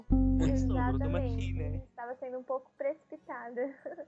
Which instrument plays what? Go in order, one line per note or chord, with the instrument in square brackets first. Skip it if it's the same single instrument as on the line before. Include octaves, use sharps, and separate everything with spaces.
[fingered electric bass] F#1 C4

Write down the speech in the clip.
É. sogro, tamo aqui, né? Estava sendo um pouco precipitada.